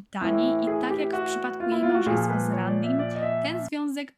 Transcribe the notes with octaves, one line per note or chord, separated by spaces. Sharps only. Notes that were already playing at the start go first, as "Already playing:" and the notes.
A2 E3
G#4
G4
F#4
F4
E4
F4
F#4
A#2 F3 G#4
B4
C#5
D5
E5
D5
D#5
E5
E5